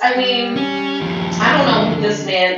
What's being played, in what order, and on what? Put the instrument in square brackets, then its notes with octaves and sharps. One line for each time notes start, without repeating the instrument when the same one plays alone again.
[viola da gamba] G3
[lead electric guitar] C#4
D#2 F3
[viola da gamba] D3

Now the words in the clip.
I mean, I don't know who this man